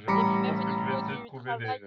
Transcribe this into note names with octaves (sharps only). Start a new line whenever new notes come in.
A1 G3 A#5 B5 D6 C#7